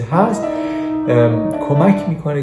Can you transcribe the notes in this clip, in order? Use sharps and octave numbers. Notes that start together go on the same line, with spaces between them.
D4 F5
E5
E4 D#5
D#4 D5 E5
D5
C#5 D#5
D#4
D4 D5 E5
D5 E5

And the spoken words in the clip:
هست. کمک می‌کنه